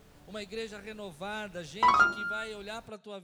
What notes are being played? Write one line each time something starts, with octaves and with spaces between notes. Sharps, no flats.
B5
C#6
D#6
F6